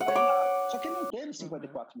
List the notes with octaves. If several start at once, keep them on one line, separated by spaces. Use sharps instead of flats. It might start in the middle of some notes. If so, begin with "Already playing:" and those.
F#5
C#5
D6